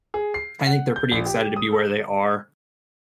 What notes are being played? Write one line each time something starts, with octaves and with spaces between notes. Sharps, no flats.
G#4
C7
F#5
G6
A#1
G4
D#6
A4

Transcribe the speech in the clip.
I think they're pretty excited to be where they are.